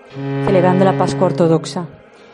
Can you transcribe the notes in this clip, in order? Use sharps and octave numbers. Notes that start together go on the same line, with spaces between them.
C#3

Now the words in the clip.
celebrando la Pascua Ortodoxa.